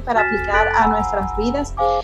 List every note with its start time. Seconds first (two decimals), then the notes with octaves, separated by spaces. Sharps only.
0.15 F#4 G#5 F6 A6 B6 E7
0.53 A4 F#6 A6 B6 D7 F#7
0.81 F#5 G#5 A#5 B5 E6
1.77 G#4 C5 F5 G#5 D6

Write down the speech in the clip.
para aplicar a nuestras vidas.